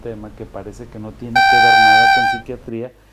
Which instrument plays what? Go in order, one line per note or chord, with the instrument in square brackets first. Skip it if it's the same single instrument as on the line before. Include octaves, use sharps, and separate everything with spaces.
[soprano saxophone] G5